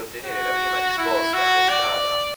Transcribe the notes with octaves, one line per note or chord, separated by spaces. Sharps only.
F#4
E4
F#4
D5